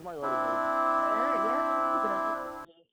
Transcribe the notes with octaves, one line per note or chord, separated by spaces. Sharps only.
C4 D4 E4